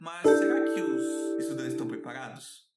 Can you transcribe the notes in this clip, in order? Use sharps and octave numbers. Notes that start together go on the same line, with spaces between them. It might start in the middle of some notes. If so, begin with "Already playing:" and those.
D4 E4 G4 A4